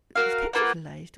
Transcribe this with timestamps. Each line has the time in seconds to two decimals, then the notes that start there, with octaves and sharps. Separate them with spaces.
0.15 F#4 A#4 F5
0.53 A#3 F4 B4 F#5